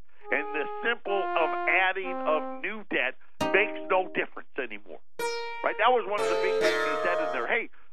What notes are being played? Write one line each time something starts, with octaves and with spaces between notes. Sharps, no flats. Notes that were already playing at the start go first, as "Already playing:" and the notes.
G#4
F4
C4
D#4 G4
A#4
C3 A4
A#2 D#4